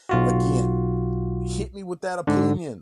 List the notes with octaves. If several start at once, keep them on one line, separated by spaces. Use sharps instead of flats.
B1 F4 F#4
G#2 D3